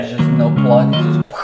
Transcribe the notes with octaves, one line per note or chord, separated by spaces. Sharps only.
D#3 F#3 A#3
C#3 G#3 C#4
D#3 F#3 A#3 F4 D#5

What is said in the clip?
There's just no plot. It's just,